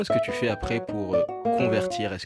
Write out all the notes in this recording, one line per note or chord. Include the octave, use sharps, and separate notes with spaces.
E5
B3
G5
F#3
D#4
D5
F#4
A#3
F#3
F4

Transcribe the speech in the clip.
est-ce que tu fais après pour euh, convertir? Est-ce